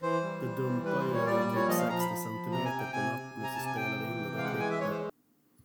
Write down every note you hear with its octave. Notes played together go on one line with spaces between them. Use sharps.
E3 C5
G3
G3
E3
G3 B4
C5
A#2
C#5
G3 D5
D5
A#2
C#5
F3 D#5
F5
F3 A#5
B5
F3
F3
C3 A#5
G#5
C3
G5
C3 G#5
C3
C3
A#5
C3 A5
G#5
C3 G5
E3
C3
G#3 F5
F#5
G5
E3 G#5
E5
G#3 C#5
C5